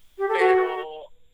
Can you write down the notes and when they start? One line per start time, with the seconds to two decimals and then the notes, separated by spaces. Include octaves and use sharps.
0.18 G4
0.29 A4
0.39 F#4